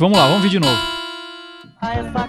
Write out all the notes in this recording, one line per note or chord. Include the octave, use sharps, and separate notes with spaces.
E4 F4
E4 F4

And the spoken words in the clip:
Vamos lá, vamos ouvir de novo. A essa